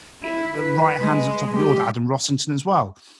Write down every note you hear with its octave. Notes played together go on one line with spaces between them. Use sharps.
E4
B4
G#3
G4